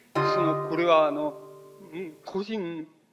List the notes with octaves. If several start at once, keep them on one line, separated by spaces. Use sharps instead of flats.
D3 F4 G4 D#5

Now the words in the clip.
その、これはあの、個人、